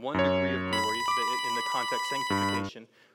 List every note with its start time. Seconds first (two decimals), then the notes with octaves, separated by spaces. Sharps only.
0.14 F#2 C#5
0.73 B5
1.08 D6
2.30 G2